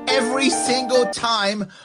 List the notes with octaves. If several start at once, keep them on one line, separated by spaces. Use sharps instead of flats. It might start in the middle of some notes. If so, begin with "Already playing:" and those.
Already playing: A#3 D4
F4 A4
D#4
A#3 G5
A#3 D5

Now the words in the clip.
every single time